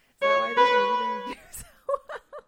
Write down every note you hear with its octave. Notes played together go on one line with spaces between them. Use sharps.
C#5
B4